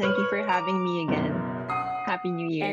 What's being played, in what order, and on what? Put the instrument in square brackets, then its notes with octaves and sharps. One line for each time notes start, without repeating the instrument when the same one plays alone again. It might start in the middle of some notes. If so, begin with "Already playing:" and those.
[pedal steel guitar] B4 C#5 F6
A#5 D6
[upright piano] F#1 F#2 B2
F#5 D#6 C7